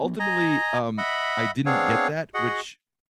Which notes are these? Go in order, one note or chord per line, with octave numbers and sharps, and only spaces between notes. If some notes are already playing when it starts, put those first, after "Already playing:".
D#5 G#5 A#5
D#5 E5 F#5 B5
B3 C4 D4 G#4 C#5 F5
F#4 G#4 D#5 F#5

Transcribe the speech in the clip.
ultimately, um, I didn't get that, which